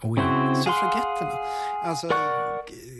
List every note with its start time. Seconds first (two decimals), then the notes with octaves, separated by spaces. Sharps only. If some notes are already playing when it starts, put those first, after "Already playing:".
0.17 C#3 C4 E4 F#4 C5
0.66 G#4 F5 F#5 C6
2.10 A#4 D5 F#5 C#6 F#6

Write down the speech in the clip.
Oh ja. Suffragetterna. Alltså